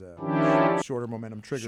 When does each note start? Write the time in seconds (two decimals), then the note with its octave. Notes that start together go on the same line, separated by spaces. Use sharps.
0.19 D#3 F3 C#4 D4 E4 G4